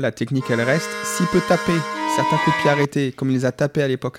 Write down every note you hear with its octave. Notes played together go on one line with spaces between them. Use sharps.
G#3 A#4 C6
D#4 B5
E3 G#5 D6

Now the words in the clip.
La technique, elle reste. S'il peut taper certains coups de pied arrêtés, comme il les a tapés à l'époque